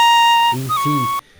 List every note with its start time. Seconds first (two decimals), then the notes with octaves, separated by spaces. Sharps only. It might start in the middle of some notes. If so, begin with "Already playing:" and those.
Already playing: A#5
0.69 D#6
0.77 C#6